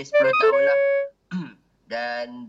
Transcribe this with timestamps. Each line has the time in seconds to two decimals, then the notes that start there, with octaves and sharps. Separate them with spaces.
0.14 D5
0.24 C5
0.33 D#6
0.43 A4
0.52 C#5